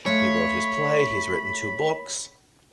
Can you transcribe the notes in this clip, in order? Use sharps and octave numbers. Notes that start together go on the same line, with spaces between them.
G#3 A3 C#5 F5 B5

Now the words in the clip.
He wrote his play, he's written two books.